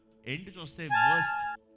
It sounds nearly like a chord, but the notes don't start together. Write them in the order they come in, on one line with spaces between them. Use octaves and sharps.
G#5 A5 F6